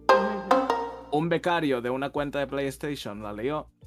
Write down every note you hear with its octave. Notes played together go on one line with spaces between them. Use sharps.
G4 A#4 C5
C4 C#4
A#4